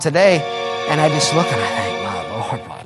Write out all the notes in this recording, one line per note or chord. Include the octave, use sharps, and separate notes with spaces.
A#3 F#4 C#5 D6 A6